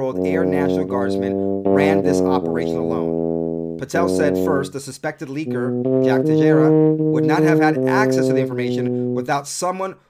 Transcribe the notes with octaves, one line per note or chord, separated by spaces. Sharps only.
F#2
G2
G2
F#2
E2
F#2
B2
C3
D#3
D#3
D#3
C3
B2